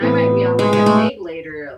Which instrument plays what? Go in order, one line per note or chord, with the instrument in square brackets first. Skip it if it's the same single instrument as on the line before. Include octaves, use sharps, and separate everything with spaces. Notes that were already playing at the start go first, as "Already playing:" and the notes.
Already playing: [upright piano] A2 E3 A3 C4 [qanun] B3
[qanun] G#3
G#3
A3